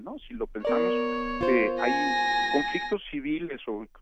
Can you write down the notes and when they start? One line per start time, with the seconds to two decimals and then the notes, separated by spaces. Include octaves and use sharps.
0.65 B3 A#4 C#5 D5
1.41 F4 C5
1.80 G#5 A#6